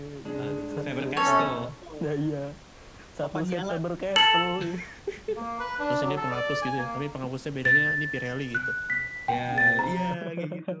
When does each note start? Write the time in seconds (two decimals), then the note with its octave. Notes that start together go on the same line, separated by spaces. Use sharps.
0.25 G#3 D4
1.17 B3 C#4 D#4 A4 C#5
4.16 A4 F#7
5.36 A#3
5.60 B4
5.79 D4
6.02 F#3
6.16 A4
6.31 D5
6.62 G#5
6.77 A#3
7.65 A6
8.55 F#6
8.90 B6
9.28 G5
9.58 A6
9.79 A#5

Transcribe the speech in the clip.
Aduh, Faber Castell. Nah iya. Satu Apa set? Faber Castell. Terus ini penghapus gitu ya. Tapi penghapusnya bedanya ini Pirelli gitu. Ya, Iya. iya kayak gitu.